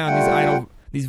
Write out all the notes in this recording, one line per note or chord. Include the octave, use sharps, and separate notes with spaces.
G3 A3 F4 F#5 G5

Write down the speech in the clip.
eye on these idol, these